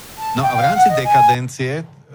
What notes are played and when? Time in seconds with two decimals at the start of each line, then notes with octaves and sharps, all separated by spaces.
0.18 A5
0.42 G5
0.57 F5
0.75 F#5
0.89 D#5
1.04 G#5